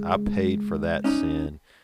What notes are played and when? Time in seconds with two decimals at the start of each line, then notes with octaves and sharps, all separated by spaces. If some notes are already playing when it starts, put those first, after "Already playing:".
Already playing: C#2 G#3
1.04 C#4 D#4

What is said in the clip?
I paid for that sin.